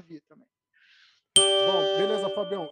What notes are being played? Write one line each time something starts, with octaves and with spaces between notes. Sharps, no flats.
D4 G4 G7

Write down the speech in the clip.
vir também. Bom, beleza, Fabião.